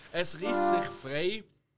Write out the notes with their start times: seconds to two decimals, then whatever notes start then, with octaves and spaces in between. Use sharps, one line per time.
0.43 G3 D4 F4